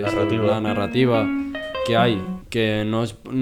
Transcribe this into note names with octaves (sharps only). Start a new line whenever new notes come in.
E4
A#3
C#4
D#5
C5
F#3